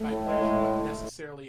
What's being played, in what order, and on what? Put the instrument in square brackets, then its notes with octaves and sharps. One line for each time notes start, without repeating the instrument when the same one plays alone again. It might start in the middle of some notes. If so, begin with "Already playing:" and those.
Already playing: [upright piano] A3
[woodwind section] A2
G#3
A2